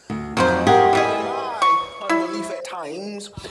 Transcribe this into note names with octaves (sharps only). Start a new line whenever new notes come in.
D2
F2 D#3 F3 F#3 C5
G4 G#4 A#4 F#5
E3 G3 G#4 B4 D#5
C#6
E4